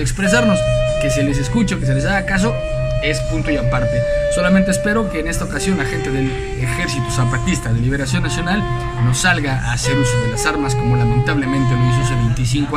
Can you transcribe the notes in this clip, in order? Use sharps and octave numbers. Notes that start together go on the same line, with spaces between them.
D#5
B4
D5
D#5
D5
G4
F4
F4
B4
G#4
F4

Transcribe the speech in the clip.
expresarnos, que se les escuche, que se les haga caso, es punto y aparte. Solamente espero que en esta ocasión la gente del Ejército Zapatista de Liberación Nacional nos salga a hacer uso de las armas como lamentablemente lo hizo hace 25